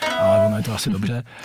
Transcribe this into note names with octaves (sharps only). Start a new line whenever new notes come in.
B3 D#4 E4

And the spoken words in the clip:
ale ono je to asi dobře.